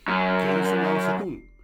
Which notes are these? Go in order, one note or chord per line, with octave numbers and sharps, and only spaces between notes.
F#2